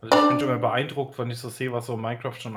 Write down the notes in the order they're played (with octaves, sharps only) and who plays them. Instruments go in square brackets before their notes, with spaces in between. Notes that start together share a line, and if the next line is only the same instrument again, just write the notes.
[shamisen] D4 D5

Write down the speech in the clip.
Also ich bin schon mal beeindruckt, wenn ich so sehe, was so in Minecraft schon